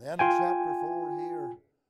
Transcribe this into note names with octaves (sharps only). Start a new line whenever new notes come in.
F4 G5 G#5